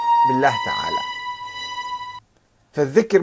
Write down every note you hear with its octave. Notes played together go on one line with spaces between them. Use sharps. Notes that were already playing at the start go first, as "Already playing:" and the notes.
Already playing: A#5
B5
B5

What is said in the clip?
بالله تعالى؟ فالذكر